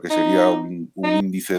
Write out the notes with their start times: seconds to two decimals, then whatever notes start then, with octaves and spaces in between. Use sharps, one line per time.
0.10 D#4
1.03 D#4